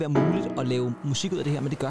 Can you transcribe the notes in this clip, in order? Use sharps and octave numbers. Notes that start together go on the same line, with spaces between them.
A1 F#2 B2 D#4 E4 G#4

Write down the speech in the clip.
være muligt at lave musik ud af det her, men det gør